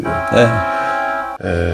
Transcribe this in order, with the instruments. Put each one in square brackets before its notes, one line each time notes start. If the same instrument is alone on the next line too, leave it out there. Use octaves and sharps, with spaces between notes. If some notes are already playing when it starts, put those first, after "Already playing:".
[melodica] C4 C#4 E4 G5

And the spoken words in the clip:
Jo, ikke? ja, ja.